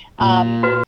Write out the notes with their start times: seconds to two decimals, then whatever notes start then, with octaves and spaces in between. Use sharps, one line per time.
0.21 A#2
0.63 F#4 B4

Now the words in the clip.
Um,